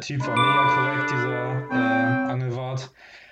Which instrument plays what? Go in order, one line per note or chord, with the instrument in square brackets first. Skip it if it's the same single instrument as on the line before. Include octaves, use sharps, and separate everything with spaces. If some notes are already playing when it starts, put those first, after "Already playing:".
[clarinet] G#3 [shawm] D4 [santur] B5 C6
[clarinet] A4 [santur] B4 F5 [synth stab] D6
[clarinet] C4 [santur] C#5 [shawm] G5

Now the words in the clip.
Typ war mega korrekt, dieser äh, Angelwart.